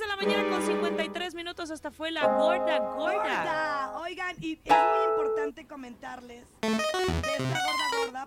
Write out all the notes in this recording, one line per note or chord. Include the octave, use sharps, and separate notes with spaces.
G3 G#3 D#4 G#4 B4 D5
G#3 C4 D#5
A4 B4 E5 G#5 A#5
A3
D#5
F#4
E2
D#5
C3
F#5
C6
B5
A#4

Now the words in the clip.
de la mañana con 53 minutos, hasta fue la gorda, gorda. Gorda. Oigan, y es muy importante comentarles de esta gorda gorda,